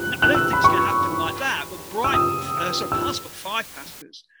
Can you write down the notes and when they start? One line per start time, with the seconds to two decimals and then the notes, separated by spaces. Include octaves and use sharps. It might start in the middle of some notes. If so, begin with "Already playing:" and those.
Already playing: F#6
0.22 F#6
0.35 E6
0.53 B5
0.64 C#6
2.04 E6
2.14 D#6
2.92 E6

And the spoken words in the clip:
You know, I don't think it's going to happen like that. But Brighton put, uh, sorry, Palace put five past us,